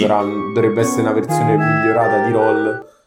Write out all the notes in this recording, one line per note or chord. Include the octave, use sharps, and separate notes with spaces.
G4 C#6
B3 C#4
D#3 F4 G#4 F5
E5 G5 G#6
G4 A#4 A6
F#6